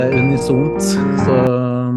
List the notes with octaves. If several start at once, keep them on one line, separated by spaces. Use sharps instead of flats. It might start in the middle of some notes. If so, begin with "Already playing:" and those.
Already playing: A#2 F3 A#3 E7
A#1 D7
A#3
F3
G3
C#3
F2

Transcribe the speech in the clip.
unisont. Så